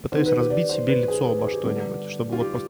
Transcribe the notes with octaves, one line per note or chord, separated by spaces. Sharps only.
D#3 B3 C5
B4
G4
D5
C5
B4
G#4
B4
G#4
G4
D3 G3 B3
F4
G4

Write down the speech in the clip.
пытаюсь разбить себе лицо обо что-нибудь, чтобы вот просто